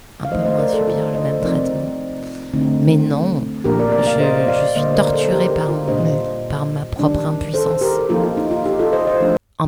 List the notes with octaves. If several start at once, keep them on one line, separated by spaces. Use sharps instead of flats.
F5
F3 A3 D#4 C5 D#5
C5 D#5
A#4 D5
A4 C5
F4 A4
C5 D#5
C3 F3 C4 D#4 A#4 D5
D3 A3 C4 D#4
A#2 F3 A#3 D4 G4 A#4
A#4 D5
A#4 D5
D5 F5
C5 D#5
D5 F5
D3 G3 A#3 C5 D#5
A#4 D5
A4 C5
G4 A#4
G4 A#4
F4
A#2 G3 A#3 D4 C5 D#5
D#3 G3 D4
A4 C5
G4 A#4
F3 A#3 D#4 F4 A4
F4
D#4
F4
D#4 G4
F4 A4
C5 D#5
C5 D#5
F3 A3 D4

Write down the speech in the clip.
un peu moins subir le même traitement. Mais non, je, je suis torturée par, par ma propre impuissance en